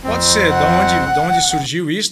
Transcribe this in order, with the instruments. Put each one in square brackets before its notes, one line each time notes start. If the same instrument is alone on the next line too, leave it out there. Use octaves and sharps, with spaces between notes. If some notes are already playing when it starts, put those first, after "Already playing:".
[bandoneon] F2 C4
[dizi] F#5